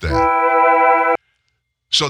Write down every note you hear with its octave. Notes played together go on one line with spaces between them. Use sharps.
E4 B4 E5 G5